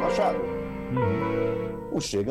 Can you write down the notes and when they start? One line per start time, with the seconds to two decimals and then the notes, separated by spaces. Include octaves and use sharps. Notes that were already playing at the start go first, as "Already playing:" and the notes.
Already playing: F#3 A#3 D4 G4 B4 C5
0.09 A#4
0.40 F2 D3 G3 C4
0.97 B4
1.01 A2 F#3 A3 C#4 E4 A#4
1.22 B4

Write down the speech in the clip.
Machado. Uhum. O Chega